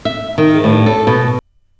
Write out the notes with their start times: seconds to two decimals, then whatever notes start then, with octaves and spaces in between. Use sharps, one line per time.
0.05 E5
0.38 D#3
0.64 A2
0.86 A4
1.07 B2